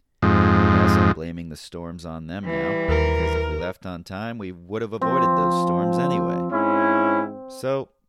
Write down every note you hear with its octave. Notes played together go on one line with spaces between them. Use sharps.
F2 G#2
E3 G3
D#2 A#4
F3 C4
G#2 C#4 E4